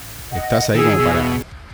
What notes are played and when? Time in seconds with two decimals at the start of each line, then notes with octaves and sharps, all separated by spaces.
0.31 D#5 F#5
0.75 D#3 G#4 E6
1.00 B2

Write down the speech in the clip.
estás ahí como para